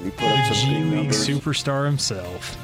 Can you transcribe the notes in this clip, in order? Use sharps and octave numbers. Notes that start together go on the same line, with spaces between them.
C#3 G#4
B3
C#3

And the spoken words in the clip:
He put up the some G League numbers. superstar himself.